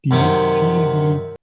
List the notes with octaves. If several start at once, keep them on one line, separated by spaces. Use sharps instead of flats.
F#2 C3 D#3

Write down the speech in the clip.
Die ziehen die